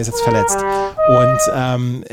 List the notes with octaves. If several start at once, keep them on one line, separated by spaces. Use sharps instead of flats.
A#4
G3
D#5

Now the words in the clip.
ist jetzt verletzt. Und ähm,